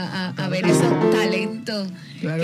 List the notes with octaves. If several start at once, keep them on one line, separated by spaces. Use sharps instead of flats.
F3
C3 D#3
C#3 F3
D#3 F#3
F3 A3